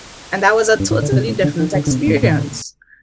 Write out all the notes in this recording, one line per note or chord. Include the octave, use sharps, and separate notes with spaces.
G2
A2
D3
C3
A2
D3
D#3
D3
D3
C3
A2
A#2
D3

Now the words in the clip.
And that was a totally different experience.